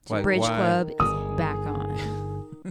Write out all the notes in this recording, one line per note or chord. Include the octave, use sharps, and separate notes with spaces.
D#3
G1 G#4 D#6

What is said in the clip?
So Why, Bridge why- Club 'cause is back on.